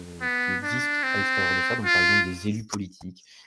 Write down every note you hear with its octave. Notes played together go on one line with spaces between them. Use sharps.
B3
D4
C4
F4